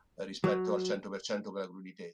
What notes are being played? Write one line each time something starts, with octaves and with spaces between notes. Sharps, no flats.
F#3